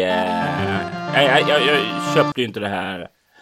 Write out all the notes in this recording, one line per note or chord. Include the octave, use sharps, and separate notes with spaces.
A3
A3
D3
G2
F3
F3
D3
F3
D4
F3
F3
D4
D3